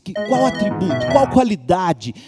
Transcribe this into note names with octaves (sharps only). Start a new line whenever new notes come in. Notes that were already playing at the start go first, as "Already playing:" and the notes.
G#3 D#5
E5
E3 D#5
E5
B3 D#5
G#2
B2 E5
D#5
E2 E5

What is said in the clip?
Que, qual atributo, qual qualidade?